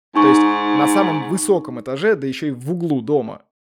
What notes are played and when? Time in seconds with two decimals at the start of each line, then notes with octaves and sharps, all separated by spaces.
0.15 G#2 D#4 C#6